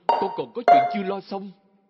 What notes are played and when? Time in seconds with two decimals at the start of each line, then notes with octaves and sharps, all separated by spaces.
0.09 A#5
0.68 F5